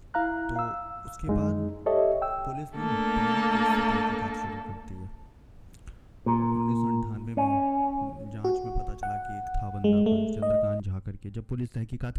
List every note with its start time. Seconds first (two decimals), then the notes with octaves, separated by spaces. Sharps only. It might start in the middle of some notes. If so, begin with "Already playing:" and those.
0.14 E4 F5 A#5 F#6
0.56 F5 E6
1.27 F#2 G#3 D#4
1.86 G4 A4 C#5 D#5 E5
2.22 G5 E6
2.76 A3 A#3 D4 A4
6.26 A#2
7.37 C#4
8.45 F#4
9.03 F#5
9.84 G#3
10.06 A3
10.42 D#5